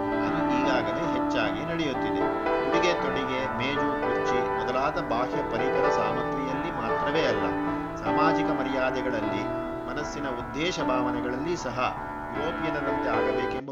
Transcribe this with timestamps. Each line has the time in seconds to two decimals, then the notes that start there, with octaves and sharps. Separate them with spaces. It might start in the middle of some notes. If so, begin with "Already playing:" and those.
Already playing: A2 D4 G4
0.12 E4
0.25 A1
0.38 D4
0.64 B1 E4
1.03 B1 D4
1.42 A1 E4
1.69 E4
1.81 A1
1.94 D4 G4
2.20 D2 E4 A4
2.46 G4 B4
2.60 D2
2.72 A4 D5
2.99 B1
3.38 A2
3.76 D3 A4 D5
4.02 G4 B4
4.15 E1
4.28 G4 B4
4.55 D2
4.94 D3
5.32 E1 E4 A4
5.58 G4 B4
5.72 E3 B4
5.84 A4 D5
6.10 D3
6.49 D2
6.88 A1 A4 D5
7.15 G4 B4
7.27 A1
7.41 D4
7.66 A1 E4
8.06 A1 D4 G4
8.44 D2
8.84 D3
9.22 B2 E4
9.61 B2
10.00 D2
10.40 D2
10.79 B1 D4
11.18 B2
11.57 D2
11.96 D2
12.35 D2 E4
12.75 D3
12.87 E4 A4
13.13 A2 G4 B4